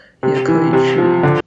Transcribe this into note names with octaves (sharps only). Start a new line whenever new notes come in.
C3
E3
C3
F3
D3